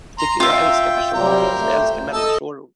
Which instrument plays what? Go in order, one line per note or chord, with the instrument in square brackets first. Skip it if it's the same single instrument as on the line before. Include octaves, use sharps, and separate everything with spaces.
[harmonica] A#5 C6
[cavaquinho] F4 E5 [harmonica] G5
[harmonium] C3 F#3 G3 [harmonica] G4 A#4 C5
[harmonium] A3
[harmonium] A4 [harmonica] D#5 A5 E6